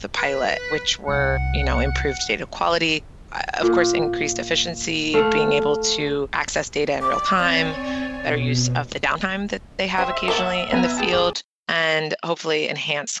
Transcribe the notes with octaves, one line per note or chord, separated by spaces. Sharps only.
B4
C2 F#5
A#2
A3 F5
D5 D6
C4 C#5 D5 G#5
B2
G4 C5 E5
A#3 F#5 A5 D6
B3 B4 G#5 A#5
G#4 G5 A5
G#4 D6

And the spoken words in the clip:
the pilot, which were, you know, improved data quality, uh, of course, increased efficiency, being able to access data in real time, better use of the downtime that they have occasionally in the field, and hopefully enhance